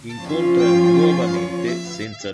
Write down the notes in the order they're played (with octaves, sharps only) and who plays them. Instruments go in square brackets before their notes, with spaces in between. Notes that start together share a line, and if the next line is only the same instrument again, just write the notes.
[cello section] F3 C#4 F4